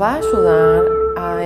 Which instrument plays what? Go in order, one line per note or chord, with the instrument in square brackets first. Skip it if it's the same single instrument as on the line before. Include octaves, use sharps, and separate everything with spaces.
[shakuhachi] A4